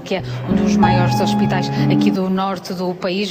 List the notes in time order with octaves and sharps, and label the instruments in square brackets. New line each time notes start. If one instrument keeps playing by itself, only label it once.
[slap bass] B2
G#3 C#4
[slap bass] B2 [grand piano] G#5
[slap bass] G#3 C#4
C#3
G#3 B3 D4